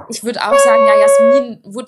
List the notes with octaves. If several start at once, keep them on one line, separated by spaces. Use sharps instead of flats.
C#5